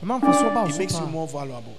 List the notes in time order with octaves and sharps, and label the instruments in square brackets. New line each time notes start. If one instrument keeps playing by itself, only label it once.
[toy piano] D4 [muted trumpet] D5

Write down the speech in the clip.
ɛma mfasoɔ ba wo It makes you more valuable.